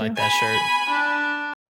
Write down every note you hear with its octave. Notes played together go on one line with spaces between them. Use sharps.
G#5 B5
D4